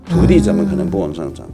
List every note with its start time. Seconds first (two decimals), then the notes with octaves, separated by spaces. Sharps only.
0.18 C2